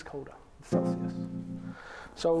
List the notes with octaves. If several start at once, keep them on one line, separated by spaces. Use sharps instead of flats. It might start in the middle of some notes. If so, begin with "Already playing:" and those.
A#2 F3 G#3 C4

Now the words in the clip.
colder Celsius. So,